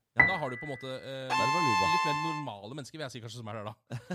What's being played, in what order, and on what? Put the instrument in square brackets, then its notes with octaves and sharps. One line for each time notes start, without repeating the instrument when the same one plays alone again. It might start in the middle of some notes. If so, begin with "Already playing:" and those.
[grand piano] B6
[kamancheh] A5 C6